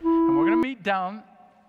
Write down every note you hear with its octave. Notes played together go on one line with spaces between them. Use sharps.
E4